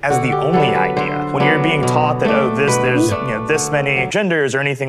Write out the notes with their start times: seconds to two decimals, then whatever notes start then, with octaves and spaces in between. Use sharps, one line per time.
0.10 D3 F#4
0.32 G4
0.53 F#3 B3 D4 A4
0.75 B4
0.97 D3 C5
1.40 F#3 B3 D4
1.83 B2
2.25 A3 D4
2.68 B2 B4
3.11 A3 D4
3.54 D3
3.96 F#3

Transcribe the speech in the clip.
as the only idea. When you're being taught that, oh, this, there's, you know, this many genders or anything